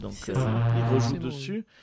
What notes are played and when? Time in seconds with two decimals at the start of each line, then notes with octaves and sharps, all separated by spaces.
0.35 C3
0.45 A2
0.56 A#2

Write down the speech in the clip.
Donc euh, ça. il, il rejoue dessus.